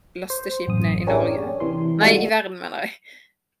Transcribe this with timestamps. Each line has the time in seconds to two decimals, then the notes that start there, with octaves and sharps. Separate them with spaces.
0.30 C5
0.67 A1 F#2 D#6
1.07 C#4 D4 G4 G#4 A#4 C#5
1.60 C3 E3 C6
2.01 G3 G#3 D#4 F4 F#4 A4